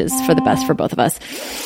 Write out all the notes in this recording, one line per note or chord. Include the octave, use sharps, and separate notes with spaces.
C4